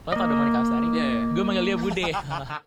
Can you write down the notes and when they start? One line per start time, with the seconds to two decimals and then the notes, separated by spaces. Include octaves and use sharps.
0.12 A#3 D#5